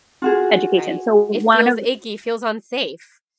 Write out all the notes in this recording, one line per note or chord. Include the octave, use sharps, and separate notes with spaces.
F4 F#4 G#4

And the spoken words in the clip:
education. Right. So it one feels of icky, feels unsafe.